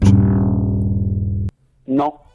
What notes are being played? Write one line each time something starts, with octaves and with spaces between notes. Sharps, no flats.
D#1 G2